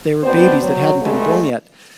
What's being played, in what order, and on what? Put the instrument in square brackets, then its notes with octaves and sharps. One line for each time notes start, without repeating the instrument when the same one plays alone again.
[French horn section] D2 B2 B3 C4 D4 C5
F#3
G2 G#3 A3